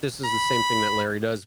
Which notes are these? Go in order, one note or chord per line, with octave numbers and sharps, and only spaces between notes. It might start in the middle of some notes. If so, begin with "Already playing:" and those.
B5